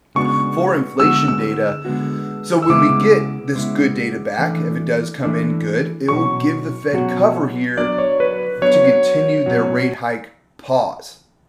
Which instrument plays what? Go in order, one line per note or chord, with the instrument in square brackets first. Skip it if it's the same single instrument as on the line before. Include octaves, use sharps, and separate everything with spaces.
[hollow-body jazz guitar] C#3 G#3 B3 D4 F#4 [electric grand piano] C#6
[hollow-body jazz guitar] D3 G#3 B3 F#4 [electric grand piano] E6
[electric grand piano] E6
[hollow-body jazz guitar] D3 G#3 B3 F#4
[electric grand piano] E6
[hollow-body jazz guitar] C#3 G#3 B3 E4 [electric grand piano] D6
[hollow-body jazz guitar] C#3 G#3 B3 E4
E3 A3 D4
E3 A3 D4
[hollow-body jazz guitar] B2 F#3 C#4 F#4 [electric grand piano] C#6
[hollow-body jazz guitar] B2 F#3 C#4 F#4
[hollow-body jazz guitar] F#3 B3 D4 [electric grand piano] D5
[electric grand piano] C#5
B4
[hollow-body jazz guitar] F#3 B3 D4 [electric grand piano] C#5
[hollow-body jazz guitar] B2 F#3 C#4 F#4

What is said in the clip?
for inflation data. So when we get this good data back, if it does come in good, it will give the Fed cover here to continue their rate hike pause.